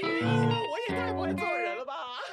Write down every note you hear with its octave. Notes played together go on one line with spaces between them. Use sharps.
E4
A#2 D3
A#5
F#2
F4